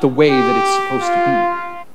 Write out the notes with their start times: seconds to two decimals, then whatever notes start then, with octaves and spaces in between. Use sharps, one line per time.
0.30 G4
1.01 F4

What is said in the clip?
the way that it's supposed to be,